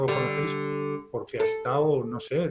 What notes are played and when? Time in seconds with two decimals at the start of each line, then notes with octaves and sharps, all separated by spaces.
0.08 D3 G3
1.40 A4